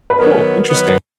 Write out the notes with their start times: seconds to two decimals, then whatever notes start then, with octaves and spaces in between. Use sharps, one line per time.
0.10 B4
0.19 D#3 F#3 B3 A#4
0.69 D#3 F#3 B3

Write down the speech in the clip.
Cool, interesting.